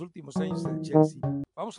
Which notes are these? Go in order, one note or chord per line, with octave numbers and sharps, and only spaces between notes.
F#3
E3
D#3
D#3
C#3